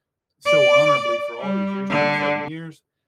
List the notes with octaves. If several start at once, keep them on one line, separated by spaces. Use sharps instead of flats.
D5
G3
D3